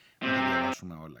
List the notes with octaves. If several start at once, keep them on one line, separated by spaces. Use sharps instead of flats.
C3